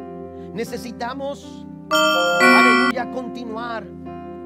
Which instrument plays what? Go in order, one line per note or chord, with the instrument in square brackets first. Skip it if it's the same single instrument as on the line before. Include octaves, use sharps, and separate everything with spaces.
[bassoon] D#4 [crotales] D6 F6 G7
[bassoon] F3
[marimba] B3 [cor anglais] F#4 [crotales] B6 D7